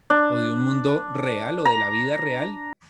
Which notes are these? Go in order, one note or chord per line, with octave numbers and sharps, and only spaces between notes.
D4
A#5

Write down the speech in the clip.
o de un mundo real o de la vida real